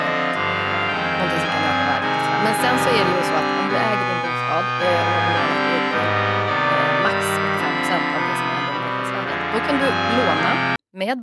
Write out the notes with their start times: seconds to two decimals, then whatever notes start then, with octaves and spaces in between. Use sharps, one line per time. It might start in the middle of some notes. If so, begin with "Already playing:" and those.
Already playing: D3 F3 C4 D#5
0.33 G2 D3 F3 F5
0.88 F2 D#3 G#3 C4 G5
1.44 G2 F3 C4 G#5
2.00 C3 D#3 G#3 C4 G#5
2.56 F2 C3 D#3 G3 B3
3.11 D3 G3 C4
3.67 B2 B3 G#5
4.23 B2 B3 G5
4.78 G#2 F3 B3 G#5
5.34 D3 G3 C4 G5
5.90 G#2 G3 B3 D#5
6.46 C3 D#3 B3 D5
7.01 G2 D#3 G3 B5
7.57 D3 F3 C4
8.13 C3 F3 B3
8.68 B2 G3 C4
9.24 F2 D3 F3 G#3
9.79 G2 F3 C4 G#5
10.35 C3 F3 G#3 G5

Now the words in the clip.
är eh, någonting som kan öka värdet och sådär. Men sen så är det ju så att om du äger din bostad eh, och har belånat det upp till eh, max 85 procent av det som är då marknadsvärdet. Då kan du låna med